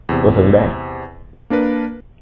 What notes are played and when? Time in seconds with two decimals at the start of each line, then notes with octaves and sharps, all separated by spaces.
0.09 E2 C3
1.50 A#3 D4 A#4 B4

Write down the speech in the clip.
của thượng đế.